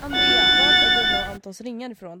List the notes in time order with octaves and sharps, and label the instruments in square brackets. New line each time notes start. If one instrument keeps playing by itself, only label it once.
[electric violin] F#5 A6